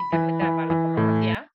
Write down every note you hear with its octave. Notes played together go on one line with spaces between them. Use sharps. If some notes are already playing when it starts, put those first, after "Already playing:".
Already playing: B5
E3
E3
E3
A2